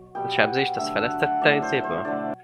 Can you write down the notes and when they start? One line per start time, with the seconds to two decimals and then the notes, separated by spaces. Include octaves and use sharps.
0.15 B2 G3 G5
0.36 F#5
0.58 G5
0.78 D3 F#3 A3 E5
0.99 F#5
1.20 F#5
1.42 A2 F#3 A3 D5
1.62 C5
1.84 C5
2.05 D3 A3 D5